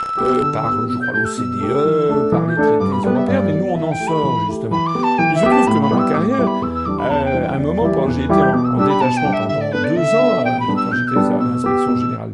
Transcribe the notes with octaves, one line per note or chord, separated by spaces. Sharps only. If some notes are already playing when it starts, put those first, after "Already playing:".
Already playing: E6
B3 G4
D3
B3 G4
B2 E6
G6
A3 G4 G6
E6
B2 E6
A3 G4
E3
A3 D4 A4
E3 D6
G6
A3 D4 A4
G2 D6
B5
G3 B3 B4
E5
G2 D5
G3 B3
E3 E5
G5
A3 E4 G4
B5
E3
A3 E4 G4
E3 B5
D6
B3 G4
A5
E3 G5
E5
B3 G4
A5
A2 B5
B5
G3 B3 E4 G4
E6
A2 D6
D6
G3 B3 E4 G4
B5
E2 E6
E6
E3 G3 D4 G4 D6
B5
E2 A5
G5
E3 G3 D4 G4
G5
E2 D5
E3 G3 E4 G4
E2 B4
B4
E3 G3 E4 G4 D6
G6
B2 D6
E6
G3 D4 G4 E6
B5
B2 A5
G5
G3 D4 G4
E5
D3 E5
D5
B3 D4 A4 B4
D5
D3 E5
B3 D4 A4
B2 G5
B5
G3 B3 D4
E6
B2 G6
E6
G3 B3 D4
B2 E6
B3 G4
B2